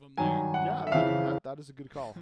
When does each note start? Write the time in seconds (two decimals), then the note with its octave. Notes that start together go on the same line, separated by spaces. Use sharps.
0.17 G2 D#3 F#3 G#5
0.54 F#5
0.87 E5
0.92 F2 C#3 E3 F5